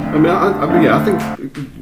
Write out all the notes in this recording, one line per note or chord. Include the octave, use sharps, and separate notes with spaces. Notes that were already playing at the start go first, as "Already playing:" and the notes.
Already playing: F2 D3 F3 A3 D4
F2 D3 F3 A3 D4